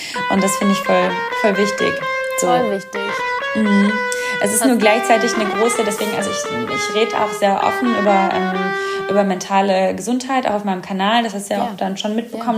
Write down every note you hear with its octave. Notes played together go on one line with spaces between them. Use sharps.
B4
C5
C#5
C5
A4
A#4
B4
C5
C#5
C5
A#4
C5
B4
C#5
B4
C5
B4
G4
F4
F#4
G4
G#4
A4
A#4
D5
A4
G#4
G4
F#4
F4
F#4
G4